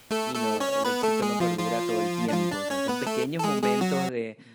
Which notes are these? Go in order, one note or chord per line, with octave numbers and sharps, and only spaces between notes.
A3 A4
A3 A4
C#4 C#5
B3 B4
A3 A4
G#3 G#4
F3 F4
F3 F4
D4
F3 F4
D4 D5
C#4 C#5
B3 B4
A3 A4
A4
G#3 G#4
G#3 G#4
F#3 F#4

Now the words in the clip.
y no, el éxito no perdura todo el tiempo. O sea, son pequeños momentos de,